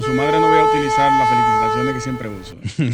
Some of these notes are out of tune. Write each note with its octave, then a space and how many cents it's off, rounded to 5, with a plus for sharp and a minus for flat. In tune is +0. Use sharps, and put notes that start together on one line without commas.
A4 -20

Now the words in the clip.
su madre no voy a utilizar las felicitaciones que siempre uso.